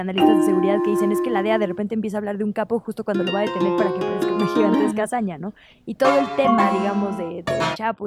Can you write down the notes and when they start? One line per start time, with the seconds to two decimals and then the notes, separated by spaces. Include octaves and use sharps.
0.18 D#4 F4 G5 F7
3.14 F4
3.27 A#5
3.47 C5
3.60 F3
3.78 F#4
4.01 G#3
4.22 F4
4.39 D6
4.55 D#4
4.74 G5
6.04 C#3 G4 F5 D6
6.44 G#3 A#3 B3 G4 F5 C#6
6.58 G#3 A3 C4 E4 F4 G4 G5
7.47 F1 C#5 E5
7.60 D#3 F3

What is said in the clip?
analistas de seguridad que dicen es que la DEA de repente empieza a hablar de un capo justo cuando lo va a detener para que parezca una gigantesca hazaña, ¿no? Y todo el tema, digamos, de, del Chapo